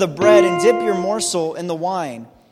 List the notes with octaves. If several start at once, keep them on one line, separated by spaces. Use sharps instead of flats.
F4